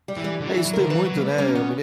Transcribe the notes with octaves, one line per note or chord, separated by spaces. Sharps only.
G3
E3
G3
D3
F#3
E3
E4
F#3
D3 A#4
E3 B4
F#3
A#3
G3
A#3 C#4
B3 C#4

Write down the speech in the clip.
É, isso tem muito, né? Eu, me...